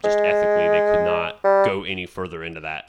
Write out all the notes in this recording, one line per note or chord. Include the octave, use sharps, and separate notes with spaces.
G#3
G3